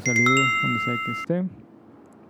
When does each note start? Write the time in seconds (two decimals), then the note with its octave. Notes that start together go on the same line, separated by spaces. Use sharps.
0.06 C7
0.16 C7
0.26 E6
0.37 F7